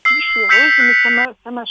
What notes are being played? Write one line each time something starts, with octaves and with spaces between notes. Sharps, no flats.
E6 C7
E6 G6 B6 C#7 F7
F#6